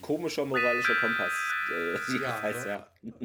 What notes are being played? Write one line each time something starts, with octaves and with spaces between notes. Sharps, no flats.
D#6 F#6 A6 B6 D#7 E7
E6 F6 G6 G#6 B6 D7
F#6 A6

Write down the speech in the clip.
komischer moralischer Kompass. Äh, jedenfalls, ne? ja.